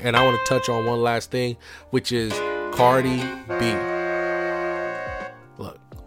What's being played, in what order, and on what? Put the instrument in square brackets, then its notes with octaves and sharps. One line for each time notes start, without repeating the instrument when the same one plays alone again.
[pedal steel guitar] C5
[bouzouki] G#3 D4 F4 B4
F3 G#3 A3 B3
C4 F#4 G5
[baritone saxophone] F3 [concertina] C5 C#5 F#5 [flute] D#5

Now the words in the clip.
And I want to touch on one last thing, which is Cardi B. Look,